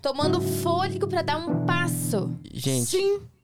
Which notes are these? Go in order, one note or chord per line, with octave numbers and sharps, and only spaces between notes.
G#2 C#3 F#3 D#4 E4 F#4
B2 D3 E3 B3 D4